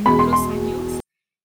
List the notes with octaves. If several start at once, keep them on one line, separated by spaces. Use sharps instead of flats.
E2 B2 G#3 B5
C6
C6